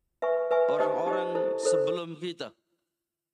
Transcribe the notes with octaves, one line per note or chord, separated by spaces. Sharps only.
B4 E5 G#5 C#6
B4 E5 G#5 C#6
D#4 G4 C5 D#5
D#4 G4 C5 D#5
E4 A4 C5
E4 A4 C5